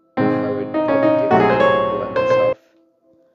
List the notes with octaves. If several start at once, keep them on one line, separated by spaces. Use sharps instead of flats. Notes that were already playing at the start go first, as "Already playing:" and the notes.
G#2 D#3 G#3 C4
D#4
C#4
D#4
C2 C3 F#3 A3 F#4
G#4
C5
C#5
C5
C5